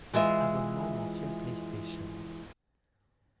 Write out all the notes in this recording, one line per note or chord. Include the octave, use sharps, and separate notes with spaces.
E3 G#3 F4 E5